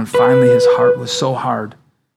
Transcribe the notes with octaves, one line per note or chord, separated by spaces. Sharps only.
B4